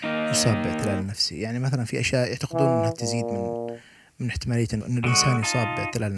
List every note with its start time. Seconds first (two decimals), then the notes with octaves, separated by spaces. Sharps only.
0.04 A#3 D#4
2.53 E3
3.00 A#2
5.04 D3 G#3 F#4
5.43 D#4 F4 A5